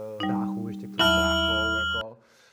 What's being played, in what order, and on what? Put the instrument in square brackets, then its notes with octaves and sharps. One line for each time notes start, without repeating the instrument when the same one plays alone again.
[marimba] G3 D#4
[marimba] D#2 F#3 A5 [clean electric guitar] E4 [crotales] F6 F#7